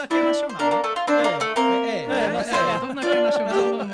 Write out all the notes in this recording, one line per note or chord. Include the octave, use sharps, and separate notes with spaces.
D4 E4 D5
C5
A#3 D4 A#4
A#3 A#4
A3 A4
F4
C4 D4 C5
A#3 A#4
A3 A4
A#3 C4 A#4
D4
C4 C5
D4 F4 D5
G4